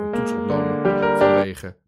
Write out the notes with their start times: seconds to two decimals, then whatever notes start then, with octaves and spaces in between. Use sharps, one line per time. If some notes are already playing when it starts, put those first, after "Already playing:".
Already playing: G#3
0.13 A#3
0.50 D3
0.85 G3 G4
1.02 A#4
1.21 D4 G4